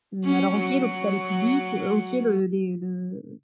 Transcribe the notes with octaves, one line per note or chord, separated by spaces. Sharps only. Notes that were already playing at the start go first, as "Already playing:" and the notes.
C#4
F#3